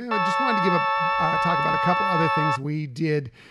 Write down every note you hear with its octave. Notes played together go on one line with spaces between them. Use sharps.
C#5 A5 E6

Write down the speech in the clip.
I just wanted to give a uh, talk about a couple other things we did